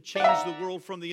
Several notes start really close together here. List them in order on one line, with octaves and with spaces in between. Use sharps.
D5 F#5 E5 A#5